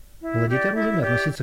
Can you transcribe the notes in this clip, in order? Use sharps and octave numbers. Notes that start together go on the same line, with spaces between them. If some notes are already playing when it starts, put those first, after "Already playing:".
E4
G4 D5
E4
G4 D5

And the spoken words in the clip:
владеть оружием и относиться